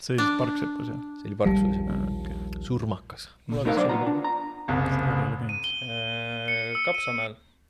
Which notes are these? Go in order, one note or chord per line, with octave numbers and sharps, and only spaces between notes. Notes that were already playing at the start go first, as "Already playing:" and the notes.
D4
A#1 D#2 F3 G3
A3 D#4 A#4 C#5 F5
B2 F#3 D4 C5 D5
B3 F4 A#5
D4
A#5
F#1 C2
D#7
G7
C#7
E6
D#7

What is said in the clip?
see oli siis Parksepas jah? see oli Parksus jah, okei. surmakas. mul on üks lugu. seal ei ole käinud. Kapsamäel